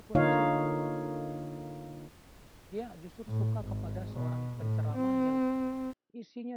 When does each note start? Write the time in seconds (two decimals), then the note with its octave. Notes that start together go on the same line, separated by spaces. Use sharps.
0.15 D3 A#3 D#4 F4 C#5 F5
3.27 A2
3.64 G#1
4.13 B2
4.60 A2
4.95 C4